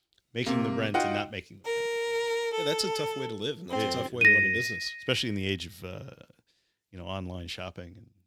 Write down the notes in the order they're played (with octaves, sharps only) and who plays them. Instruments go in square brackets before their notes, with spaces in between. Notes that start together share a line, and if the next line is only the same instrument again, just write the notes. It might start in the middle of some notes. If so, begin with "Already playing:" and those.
[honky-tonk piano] C3 A#3
D#4 F4 F#4 F#5 G5
[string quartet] A#4
A4
C4
[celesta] A#6 D#7